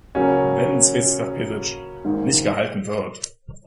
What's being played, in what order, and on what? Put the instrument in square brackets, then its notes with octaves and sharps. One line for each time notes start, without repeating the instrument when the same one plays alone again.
[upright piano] C#3 F#3 A#3 F#4 [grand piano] C#4
[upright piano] G#1 G#2 D#3 A#3